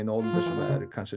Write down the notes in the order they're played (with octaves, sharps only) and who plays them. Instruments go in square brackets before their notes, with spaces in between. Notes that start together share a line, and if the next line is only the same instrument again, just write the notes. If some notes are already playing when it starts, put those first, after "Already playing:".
[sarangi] F4
[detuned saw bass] F3
E3
D3
C#3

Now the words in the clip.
en ålder som är kanske